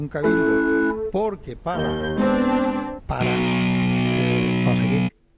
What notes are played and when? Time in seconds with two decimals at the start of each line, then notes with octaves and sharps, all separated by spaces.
0.24 A3 C#4 E4 F#6
1.73 D#2 G6
2.18 G#3 B3 C4 D4 B4
3.21 B2 F#3